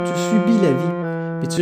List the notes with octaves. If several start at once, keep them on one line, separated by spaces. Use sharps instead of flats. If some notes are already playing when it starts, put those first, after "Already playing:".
Already playing: F3
E3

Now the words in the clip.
tu subis la vie. Puis tu